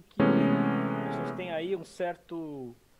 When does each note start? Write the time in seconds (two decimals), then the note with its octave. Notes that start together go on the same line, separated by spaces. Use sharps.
0.19 C3 E3 G#3 A3 B3 C#4